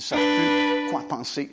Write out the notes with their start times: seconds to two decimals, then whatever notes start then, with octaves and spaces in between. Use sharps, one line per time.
0.11 D4 B4